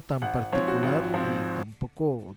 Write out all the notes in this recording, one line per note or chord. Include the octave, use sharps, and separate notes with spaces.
G#1 F#5
G#2 F3 C4 C#5
F#4
G#1
G#2 F3 C4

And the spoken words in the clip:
tan particular y tampoco,